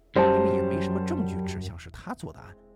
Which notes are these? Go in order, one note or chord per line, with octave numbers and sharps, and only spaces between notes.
F#2 G3 C5 A5